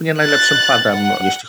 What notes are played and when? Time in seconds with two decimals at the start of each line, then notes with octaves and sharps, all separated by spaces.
0.20 F#6 A6
0.88 F#5